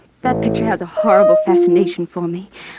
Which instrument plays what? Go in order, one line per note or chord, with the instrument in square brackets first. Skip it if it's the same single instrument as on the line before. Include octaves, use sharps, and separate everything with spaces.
[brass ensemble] A1
D#5
F4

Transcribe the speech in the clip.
That picture has a horrible fascination for me.